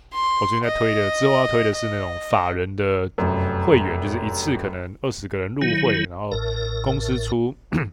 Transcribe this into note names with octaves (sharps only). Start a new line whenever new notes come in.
C6
D#5
D#5
F1 F#2
D#3 F#3 E4
A1 A2 A#4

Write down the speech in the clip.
我最近在推的，之后要推的是那种法人的会员，就是一次可能二十个人入会，然后公司出